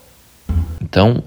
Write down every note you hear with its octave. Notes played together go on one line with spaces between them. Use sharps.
E2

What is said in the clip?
Então,